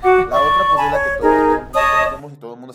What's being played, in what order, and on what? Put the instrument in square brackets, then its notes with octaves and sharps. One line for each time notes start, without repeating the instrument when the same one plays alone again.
[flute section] F#4 F#5 D6
D5 C#6
G#5 A5 B5
C#5
D#4 G#4 A#4
C#5 D#5 A5 D#6